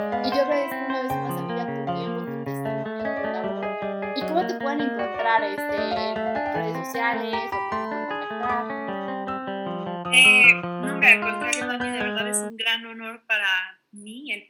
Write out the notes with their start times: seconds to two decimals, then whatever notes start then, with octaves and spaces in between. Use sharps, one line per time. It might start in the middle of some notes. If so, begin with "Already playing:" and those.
Already playing: G#3 D5 D#5 F5
0.12 B3 F5
0.24 F5
0.32 C5 F#5
0.51 E4
0.72 C4
0.90 C5
1.10 C#3 G5
1.29 F3
1.49 A#3
1.68 C#3
1.87 F3 F5
2.07 A#3
2.27 C#3
2.46 C#3
2.65 A3 E5
2.86 A3
2.99 E5
3.05 C#4 D#5
3.16 D5
3.23 A3 D#5
3.44 G3 E5
3.63 G#4 D#5
3.82 G3 D#5
4.02 G#4 D5
4.21 F#3 D#5
4.41 A#3
4.61 A#3
4.80 A#3
4.99 F#4 D5
5.14 A#4 D5
5.38 D4
5.58 D4
5.69 D5
5.77 A3 D#5
5.91 F5
5.96 A3 E5
6.16 A3 E5
6.26 F5
6.35 D4 G#5
6.46 G5
6.54 E3 G#5
6.75 C4
6.95 C4
7.13 A3
7.33 G4 A#5
7.52 G4 B5
7.72 A3 C6
7.91 D4
8.11 G#4
8.30 A3
8.43 D#6
8.49 A3 D6
8.70 C#4
8.88 G3
9.08 C4
9.27 C4 E6
9.47 G3
9.66 F3
9.86 F3
10.05 F3 D#6
10.24 G#3 E6
10.44 F3 F6
10.63 F3
10.83 G#3
11.02 G#3
11.22 F4 F6
11.41 D4 F#6
11.61 B3 G6
11.80 B3 G6
12.00 G#3 G#6
12.20 G#3